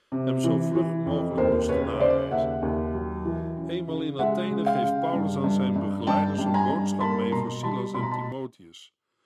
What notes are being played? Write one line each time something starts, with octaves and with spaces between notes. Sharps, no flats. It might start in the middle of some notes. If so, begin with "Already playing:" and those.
C3
E3
E3
F2
D#2 A#4 C5
C#3 B4 C#5
C#3 C5 D5
D#2 E5 F#5
D#2
F#3
E3
C#4
C#3
G#3 E5 F#5
C#3
F5 G5
C#3
G2
G2
G2
G2 G5 A5
G2
G#5 A#5
G2
A#3 A5 B5
B2 A#5 C6
G3 A5 B5
B2 B5
A#5
A5 B5